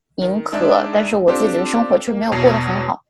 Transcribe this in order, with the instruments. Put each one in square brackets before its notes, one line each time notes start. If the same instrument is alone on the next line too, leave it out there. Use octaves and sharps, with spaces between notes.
[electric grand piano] D#3
G#3 D4 D#4 D5 E5
C4 D4 F4 G4 A4 C5
A#3
E2 B2 C#5 A5 C7